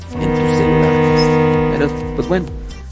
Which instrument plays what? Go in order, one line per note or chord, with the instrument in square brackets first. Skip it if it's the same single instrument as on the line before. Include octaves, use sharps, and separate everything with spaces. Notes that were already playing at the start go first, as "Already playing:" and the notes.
[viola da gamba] D#3 B3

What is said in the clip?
en tu celular cosas. Pero, pues bueno,